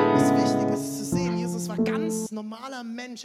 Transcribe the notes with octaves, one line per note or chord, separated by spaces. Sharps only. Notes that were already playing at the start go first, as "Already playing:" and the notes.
Already playing: A2 D3 G#3 B3
C#3
F3
A3